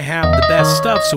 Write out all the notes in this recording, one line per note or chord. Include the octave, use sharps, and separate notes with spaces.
E2 D#5
E5
D#5
D#3 C#5
D#5